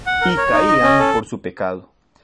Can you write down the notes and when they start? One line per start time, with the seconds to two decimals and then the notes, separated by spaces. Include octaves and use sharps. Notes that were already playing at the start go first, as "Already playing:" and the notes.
0.07 F#5
0.21 A#4
0.37 C#5
0.52 D#4
0.68 D#5
0.83 C#4
0.99 A4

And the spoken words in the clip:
y caían por su pecado.